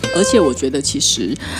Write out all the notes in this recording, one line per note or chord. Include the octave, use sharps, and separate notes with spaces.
C5